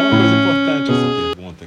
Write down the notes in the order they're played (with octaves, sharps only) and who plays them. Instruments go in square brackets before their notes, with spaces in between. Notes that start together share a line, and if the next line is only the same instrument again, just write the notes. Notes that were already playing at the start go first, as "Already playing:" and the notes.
Already playing: [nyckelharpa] C#4
[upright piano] A2
[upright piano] B2 [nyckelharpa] G#4